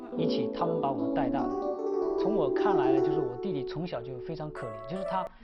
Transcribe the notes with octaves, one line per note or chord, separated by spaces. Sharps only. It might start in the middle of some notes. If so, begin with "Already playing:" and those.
Already playing: E4 G4
B3
A3 C#4
B3 D4
C#4 E4
F#4
G4
D4 F#4
A4
G4
F#4
E4 G4
E4 G4
G4
F#4
E4 G4
F#4 A4
C#5 E5
D5
E5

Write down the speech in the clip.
一起，他们把我们带大的。从我看来呢，就是我弟弟从小就非常可怜，就是他